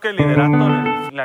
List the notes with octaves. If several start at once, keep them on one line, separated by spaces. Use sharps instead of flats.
D3
D3
B3
A4
A4